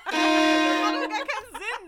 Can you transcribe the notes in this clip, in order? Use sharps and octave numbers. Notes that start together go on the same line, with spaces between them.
D#4 F4